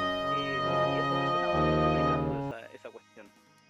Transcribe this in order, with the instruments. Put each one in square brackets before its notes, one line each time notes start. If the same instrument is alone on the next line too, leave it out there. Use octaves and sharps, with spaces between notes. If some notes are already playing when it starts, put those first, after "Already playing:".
Already playing: [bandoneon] F#2 [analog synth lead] D#5
[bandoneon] C#3
F3
F3
D#2
C#3